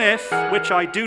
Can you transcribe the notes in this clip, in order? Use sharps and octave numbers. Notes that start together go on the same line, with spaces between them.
D5
B4
E3 G#4 A#4 F#5 F6
F6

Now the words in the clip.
if, which I do